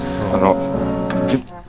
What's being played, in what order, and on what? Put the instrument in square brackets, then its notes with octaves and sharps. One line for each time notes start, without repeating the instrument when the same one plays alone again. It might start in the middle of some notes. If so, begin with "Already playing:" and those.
Already playing: [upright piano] C#3 F#3 B3
C#3 F#3 B3
B2 F#3 A3 C#4
B2 F#3 A3 C#4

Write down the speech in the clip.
あの、じ、